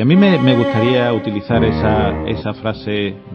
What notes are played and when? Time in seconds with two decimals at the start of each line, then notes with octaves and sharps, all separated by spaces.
0.13 C#4
1.49 D#2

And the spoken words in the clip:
A mí me, me gustaría utilizar esa, esa frase